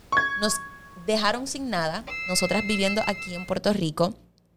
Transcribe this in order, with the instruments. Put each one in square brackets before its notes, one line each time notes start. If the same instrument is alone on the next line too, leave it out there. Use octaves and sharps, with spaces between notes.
[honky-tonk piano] C#6 G#6
[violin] E6 C7